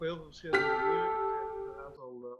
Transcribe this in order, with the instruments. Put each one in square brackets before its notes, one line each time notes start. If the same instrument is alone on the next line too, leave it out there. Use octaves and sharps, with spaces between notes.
[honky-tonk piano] G4 F6 B6 [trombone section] A4